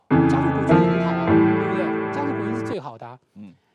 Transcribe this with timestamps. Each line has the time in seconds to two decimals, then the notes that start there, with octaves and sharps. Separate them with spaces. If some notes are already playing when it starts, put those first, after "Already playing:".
0.11 F2 C#3 E3
0.69 F3 A#3 E4
1.28 A2 E3 G3